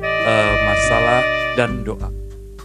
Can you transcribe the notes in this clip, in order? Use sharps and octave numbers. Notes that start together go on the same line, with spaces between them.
D5 D#5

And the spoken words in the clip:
eh, Masalah dan Doa.